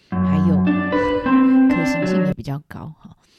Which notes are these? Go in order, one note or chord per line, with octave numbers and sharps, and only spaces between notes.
F#2
D4
B4
C4
D4
F#3